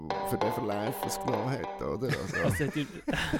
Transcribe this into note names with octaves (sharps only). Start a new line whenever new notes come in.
G3
F3
G#3
G3
G3
G3
F3
G3